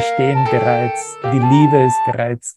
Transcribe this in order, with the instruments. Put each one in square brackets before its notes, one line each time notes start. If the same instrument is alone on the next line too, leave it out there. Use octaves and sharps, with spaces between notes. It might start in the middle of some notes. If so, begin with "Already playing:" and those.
Already playing: [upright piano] A#4 [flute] F5
[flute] A5
[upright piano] A4 [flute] G5
[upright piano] G4 [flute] F5
[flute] G5
A5
A#5
A5